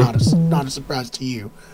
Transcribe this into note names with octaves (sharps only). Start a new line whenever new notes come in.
G2
G#2
D3
E3